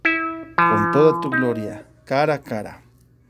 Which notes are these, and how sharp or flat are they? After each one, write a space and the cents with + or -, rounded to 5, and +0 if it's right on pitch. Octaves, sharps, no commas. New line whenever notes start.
E4 -15
F3 -45
D#4 +20